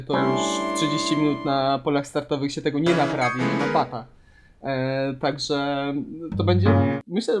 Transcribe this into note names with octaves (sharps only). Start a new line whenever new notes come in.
G3 A3 C#4 D4 E4 B4 C6
C#3 E3 C#4 E4
D#4
C#6 D#6 G6 G#6 C7 C#7
E3 F3 G#3 A3 B3 E4
G#3 B3 A#4 B4
G2
A#2 C#3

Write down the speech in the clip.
to już w 30 minut na polach startowych się tego nie naprawi, nie ma bata. E, także to będzie, myślę,